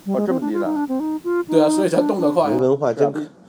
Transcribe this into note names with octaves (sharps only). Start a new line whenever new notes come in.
G3
G#3
C4
D4
F4
D#4
D4
C4
D#4
F4
D#4
D4
D4
D#4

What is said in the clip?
哦，这么低呢？对啊，所以才冻得快。没文化真